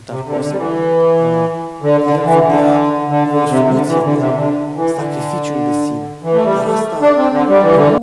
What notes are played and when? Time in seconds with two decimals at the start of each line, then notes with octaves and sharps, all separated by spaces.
0.10 C3
0.26 D3
0.34 C3
0.42 D3
0.52 G3
0.57 E3
1.82 D3
2.04 D3
2.19 D3
2.25 E3
2.45 D3
3.09 D3
3.30 D3
3.50 C3
3.65 C3
3.72 D3
3.87 E3
4.03 D3
4.19 C3
4.34 D3
4.76 E3
4.97 D3
6.23 E3
6.34 A3
6.44 G3
6.65 A3
7.01 D4
7.17 C4
7.32 D3
7.49 G3
7.62 E3
7.76 D3